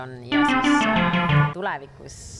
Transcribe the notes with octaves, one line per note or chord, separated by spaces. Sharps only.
D4
C4
D4
A3
F3
F3
D3